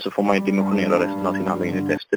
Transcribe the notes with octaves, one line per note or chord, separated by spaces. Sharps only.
G3
G3
G2
G2
G2
G2
G2
G2
D3